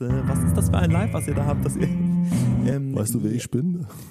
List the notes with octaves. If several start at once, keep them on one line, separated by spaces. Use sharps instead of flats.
C2
E2 G2 A#2
A2
C2 F#2
F3
B2 G3 A#3 B3